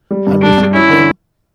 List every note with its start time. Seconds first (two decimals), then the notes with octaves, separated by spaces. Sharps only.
0.11 G3
0.27 G2
0.41 G3 D4
0.58 G2
0.73 C#4 E4
0.89 D3